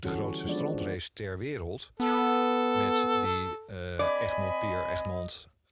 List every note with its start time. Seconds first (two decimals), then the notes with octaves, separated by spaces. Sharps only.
0.03 D3 E3 G3 C#4 F#4 A4
0.45 F3 G#3 B3 D4 B4 D5
0.66 D4
2.00 B3 A4
3.99 C4 D5 D#5 G#5 B5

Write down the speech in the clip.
de grootste strandrace ter wereld. Met die eh, Egmond Pier, Egmond